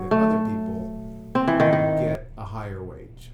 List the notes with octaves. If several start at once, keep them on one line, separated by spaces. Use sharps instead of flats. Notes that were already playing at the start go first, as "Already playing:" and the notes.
Already playing: F#3
A3
C4
E3
D#3
D#3